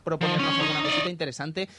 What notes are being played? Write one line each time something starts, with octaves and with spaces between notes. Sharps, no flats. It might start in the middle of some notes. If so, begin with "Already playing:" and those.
F3
C#4 C#5
D#4
D5 D#5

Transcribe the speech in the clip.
proponernos alguna cosita interesante,